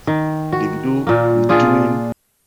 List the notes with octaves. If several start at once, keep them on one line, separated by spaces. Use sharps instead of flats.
D#3
F#4
A#2 A#3
D4 F4 G#4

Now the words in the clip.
davido redoing